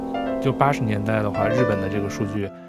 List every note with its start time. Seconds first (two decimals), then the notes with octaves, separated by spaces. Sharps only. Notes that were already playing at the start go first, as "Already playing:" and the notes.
Already playing: C2 B2 A3 C4
0.14 D5 F5
0.26 C5 E5
1.34 D2 D3 A3 D4 E5
1.42 D5
1.50 C5
1.58 B4 D5